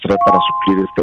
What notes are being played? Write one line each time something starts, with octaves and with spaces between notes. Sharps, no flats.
F5
C#6
G#5
C6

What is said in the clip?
traer para suplir esta,